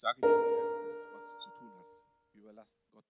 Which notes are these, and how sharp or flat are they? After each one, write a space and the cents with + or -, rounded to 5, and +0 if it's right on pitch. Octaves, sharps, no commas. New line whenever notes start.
D4 +0 A#4 +0